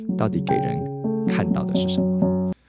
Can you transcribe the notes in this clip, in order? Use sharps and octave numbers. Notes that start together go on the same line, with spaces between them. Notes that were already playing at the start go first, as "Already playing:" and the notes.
Already playing: A3
F#3
C#3
G5
C#3
C#3
A3
F#3
F#3
F#2
F#2
F#2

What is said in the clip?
到底给人看到的是什么？